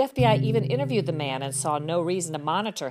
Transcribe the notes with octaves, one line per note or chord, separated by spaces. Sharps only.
C3 D#3